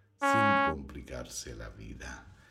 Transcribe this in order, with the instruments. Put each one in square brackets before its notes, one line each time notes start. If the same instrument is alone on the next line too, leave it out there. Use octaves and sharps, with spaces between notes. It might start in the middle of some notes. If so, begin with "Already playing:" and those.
[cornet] C#4